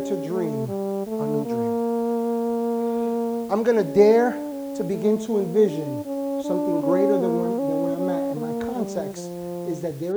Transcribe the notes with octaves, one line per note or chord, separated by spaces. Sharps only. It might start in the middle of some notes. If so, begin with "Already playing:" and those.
Already playing: C#4
A3
G3
A3
A#3
C#4
D4
C#4
A3
A#3
D4
C#4
D4
C#4
A#3
C#4
C#4
A#3
G3
F3